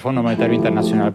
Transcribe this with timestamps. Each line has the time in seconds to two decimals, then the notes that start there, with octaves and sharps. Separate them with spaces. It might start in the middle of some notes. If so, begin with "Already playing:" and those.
0.15 F3
0.37 A3 E4 G4
0.59 F3
0.81 A3 E4 G4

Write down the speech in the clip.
Fondo Monetario Internacional?